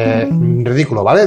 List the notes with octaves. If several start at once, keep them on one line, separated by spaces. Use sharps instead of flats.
C4
A#3
C#4
E3